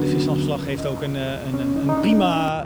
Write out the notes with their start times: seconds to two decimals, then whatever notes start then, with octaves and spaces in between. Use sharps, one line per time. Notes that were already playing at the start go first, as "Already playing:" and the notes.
Already playing: D3 F#3 B3 C#4 D4
1.54 C#4
1.76 D#4
1.89 D#4
1.97 D4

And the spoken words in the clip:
de visafslag heeft ook een, eh, een, een- prima